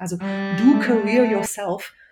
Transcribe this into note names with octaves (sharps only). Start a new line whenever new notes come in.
G3
A3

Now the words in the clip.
Also do career yourself.